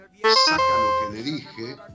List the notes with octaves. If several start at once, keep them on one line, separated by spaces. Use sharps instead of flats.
A3
C5
D#4
C5